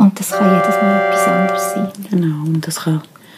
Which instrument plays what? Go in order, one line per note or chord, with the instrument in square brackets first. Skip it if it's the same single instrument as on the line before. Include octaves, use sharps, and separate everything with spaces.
[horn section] F#3 G4 D5 F5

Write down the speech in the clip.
Und das kann jedes Mal etwas anderes sein. Genau, und das kann